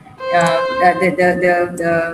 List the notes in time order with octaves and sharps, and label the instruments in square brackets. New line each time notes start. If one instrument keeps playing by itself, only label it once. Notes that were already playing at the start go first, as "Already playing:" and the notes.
[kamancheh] C5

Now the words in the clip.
Uh, the, the the the